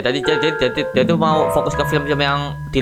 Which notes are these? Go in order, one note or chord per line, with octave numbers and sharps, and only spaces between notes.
F#4
A4 A#4 A5 F6 G6 G#6
C5
G#2 E3 F3 G#3 A3
B4 D5 E5 A#5 C6 D#6
C#2 D3 D#3 B5 G#6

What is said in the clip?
Jadi jadi jadi dia tuh mau fokus ke film-film yang di